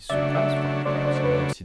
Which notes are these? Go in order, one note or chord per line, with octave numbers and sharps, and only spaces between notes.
C#3 F#3 A3 D4 D5 E5
D5 E5
C#3 F#3 A3 D4 C5 D5
D#5
C5 D5
B4 C#5